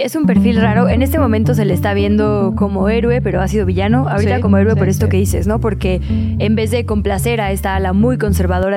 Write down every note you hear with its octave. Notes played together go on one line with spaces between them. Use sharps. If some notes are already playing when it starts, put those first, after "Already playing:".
F#3
E2 G3
G3
B2
F#3
E2
C#4
F#2 C#4
D3 D4
F#2 D4
E2 D4
C#4
B2
A3
E2
G3
C#2 G3
C#3
C#2
F#2
D3
F#2
F#2 G3
D3
F#2
C#2
B2
C#2
F#2 A3
C#3
F#2
D2
C#3
D2
E2
D3
E2